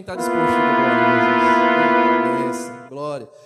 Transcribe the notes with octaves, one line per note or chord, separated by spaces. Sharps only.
A#3 B3 E4 F4 B4